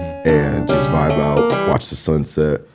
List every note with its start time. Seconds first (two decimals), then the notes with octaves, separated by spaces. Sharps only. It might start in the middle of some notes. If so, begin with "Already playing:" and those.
Already playing: C#4
0.28 D2 D4
0.69 C#3 G3 C#4
1.09 F2 A3
1.37 A#3
1.50 E3 G3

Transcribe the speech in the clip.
and just vibe out, watch the sunset.